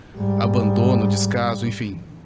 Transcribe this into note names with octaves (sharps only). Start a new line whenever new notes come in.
G#2 G3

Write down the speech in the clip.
abandono, descaso, enfim,